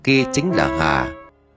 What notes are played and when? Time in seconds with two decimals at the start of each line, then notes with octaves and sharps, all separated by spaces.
0.16 C4
0.49 E4 C#5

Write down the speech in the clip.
kia chính là Hà.